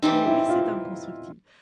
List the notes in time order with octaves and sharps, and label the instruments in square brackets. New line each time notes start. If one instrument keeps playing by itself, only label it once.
[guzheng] E3 G3 C4 [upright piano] D#4
[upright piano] E4
F4